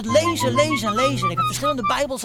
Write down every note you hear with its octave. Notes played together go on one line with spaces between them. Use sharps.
G#2 C6
C6
A#2 B5
C6
C#6
D#6
E6
B2 D#6
D6
E6
D#6
D#6
D6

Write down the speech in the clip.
het lezen, lezen en lezen. Ik heb verschillende Bijbels